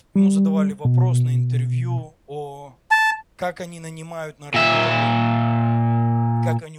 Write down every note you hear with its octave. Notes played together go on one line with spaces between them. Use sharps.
G3
B2
A5
A#2 E5